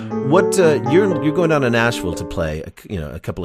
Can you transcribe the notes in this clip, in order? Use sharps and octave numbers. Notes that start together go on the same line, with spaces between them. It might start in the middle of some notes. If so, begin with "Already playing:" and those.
Already playing: A2
A3 G#4
F#3 A4
A2 A#4
D4 G#4
C5
A3
G4
D4
C5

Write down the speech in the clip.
What uh, you're you're going down to Nashville to play a, you know a couple